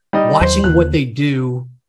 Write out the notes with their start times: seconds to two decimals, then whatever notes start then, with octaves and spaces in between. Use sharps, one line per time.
0.13 G3 D#4 D#5
0.41 D#2 F#3 C5
0.64 D#2 D3 F#6